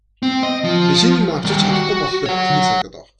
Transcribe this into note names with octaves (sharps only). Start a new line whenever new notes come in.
C4
D#5
F3
D#3 G3
F#4
C#5 F#5